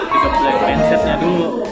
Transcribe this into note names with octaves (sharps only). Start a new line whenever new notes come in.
C#6
C6
A#5
G#5
F5
D#5
F5
G#5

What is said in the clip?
digabung mindsetnya dulu.